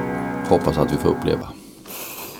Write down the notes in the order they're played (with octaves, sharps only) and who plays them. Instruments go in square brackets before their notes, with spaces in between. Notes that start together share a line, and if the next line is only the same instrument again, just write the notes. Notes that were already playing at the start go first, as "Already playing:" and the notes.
Already playing: [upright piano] C#2 B2 F#3 C#4 G#4